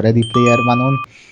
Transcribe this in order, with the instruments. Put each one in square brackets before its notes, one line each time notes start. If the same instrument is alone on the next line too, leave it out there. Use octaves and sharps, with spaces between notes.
[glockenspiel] G7
D6
D#7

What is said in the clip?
Ready Player One-on,